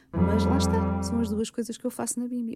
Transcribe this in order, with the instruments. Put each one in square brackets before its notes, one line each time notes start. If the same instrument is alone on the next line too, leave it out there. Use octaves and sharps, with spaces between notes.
[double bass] F2 G3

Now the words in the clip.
Mas lá está, são as duas coisas que eu faço na bimbi.